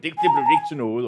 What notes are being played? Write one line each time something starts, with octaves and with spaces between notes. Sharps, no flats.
G#5
A#5
G#5
A#5
G#5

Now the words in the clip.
Det, det blev ikke til noget.